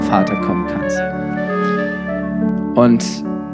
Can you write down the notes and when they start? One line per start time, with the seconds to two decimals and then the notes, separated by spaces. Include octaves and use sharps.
0.09 D#5
0.27 D6
0.40 F4
0.65 D5
0.81 C#5
0.96 F#5
1.36 D5
1.49 G#4
1.78 D5
2.08 E5
2.21 A3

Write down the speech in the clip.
Vater kommen kannst. Und